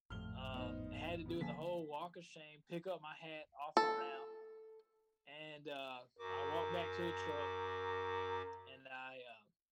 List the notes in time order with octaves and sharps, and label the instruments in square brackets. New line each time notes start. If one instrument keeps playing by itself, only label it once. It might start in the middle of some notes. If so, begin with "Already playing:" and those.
[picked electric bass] G#1 F2 A2 [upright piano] F6 G7
[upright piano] B3 D#4 C5
C#3 B3
[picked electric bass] D3 F3 A#3 [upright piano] G#5 A5 B6
[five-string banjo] A4
[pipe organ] F#2 F#4 D6 [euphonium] A#4